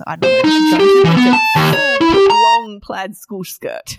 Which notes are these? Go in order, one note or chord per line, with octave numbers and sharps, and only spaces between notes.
C5
D#4
G4
E3
B3
A5
D#2
C#5
E4
G4
A#5